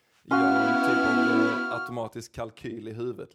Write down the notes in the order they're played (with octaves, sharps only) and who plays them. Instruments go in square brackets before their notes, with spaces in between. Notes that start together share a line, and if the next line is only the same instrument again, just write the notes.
[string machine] B3 E4 [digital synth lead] C#4 [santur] F#4 F5 C6 [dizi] F6